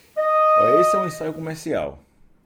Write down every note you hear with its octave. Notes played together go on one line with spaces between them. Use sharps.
D#5